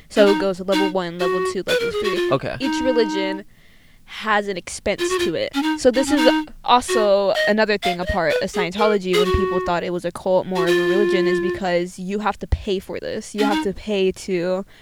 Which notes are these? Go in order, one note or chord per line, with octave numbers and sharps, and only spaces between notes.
C#4
D#4
D#4
F#4
B4
A#4
G#4
F#4
F4
D#4
F4
F#4
F4
C#4
D#4
D#4
C#4
D#4
F#4
D#5
F5
C#5
D#5
B4
G#4
A#4
G#4
F#4
F#4
F4
C#4
D#4